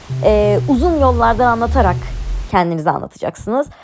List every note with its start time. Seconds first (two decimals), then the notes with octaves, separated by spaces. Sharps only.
0.10 C3
0.28 B1
0.43 B2
0.77 C2
0.99 E2
1.18 D1
1.37 G#2
1.67 D2
1.86 B2
2.03 E1
2.21 F1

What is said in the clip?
e, uzun yollardan anlatarak kendinizi anlatacaksınız.